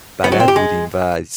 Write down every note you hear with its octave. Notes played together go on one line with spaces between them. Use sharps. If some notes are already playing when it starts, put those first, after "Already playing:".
B3
F#3
C4
G4
G#3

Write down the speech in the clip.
بلد بودین و